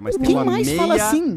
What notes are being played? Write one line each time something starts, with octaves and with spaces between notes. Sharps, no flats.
B4
G4
C4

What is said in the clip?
Mas tem Quem uma mais meia fala assim?